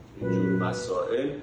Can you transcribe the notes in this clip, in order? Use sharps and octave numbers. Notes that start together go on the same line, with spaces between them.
F#2 A#2 B4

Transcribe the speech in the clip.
اینجور مسائل.